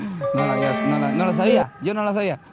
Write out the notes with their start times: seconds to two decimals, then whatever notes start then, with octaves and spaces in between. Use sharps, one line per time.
0.21 C#5 D6
0.38 G#3 D#5 G5 D6
0.62 A3 G4
1.46 C5